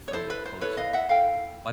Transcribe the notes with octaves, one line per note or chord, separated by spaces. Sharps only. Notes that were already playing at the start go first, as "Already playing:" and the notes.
C#5
E4 A4 C5
B4
C5
E4 A4 B4 C#5
D#5 F5
E5 F#5
E4 A4 F5 G5